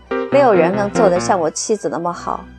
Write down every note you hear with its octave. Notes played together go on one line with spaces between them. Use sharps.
C4 G4 A#4
C3
F3 C4 F4 A#4
C3
F3 C4 F4 A#4
A#2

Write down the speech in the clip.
没有人能做得像我妻子那么好。